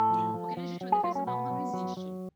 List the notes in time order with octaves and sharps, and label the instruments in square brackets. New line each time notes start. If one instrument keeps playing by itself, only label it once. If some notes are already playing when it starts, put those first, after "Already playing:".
Already playing: [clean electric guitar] A2 A4
F3
F3
F3
F#3
G#4
F#3 F4
C#4
B2 B3
F#3
F#3
F#3